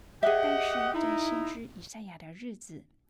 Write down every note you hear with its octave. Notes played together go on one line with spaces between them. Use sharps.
G4 G#4 D#5 E5 F#5
D#4 E4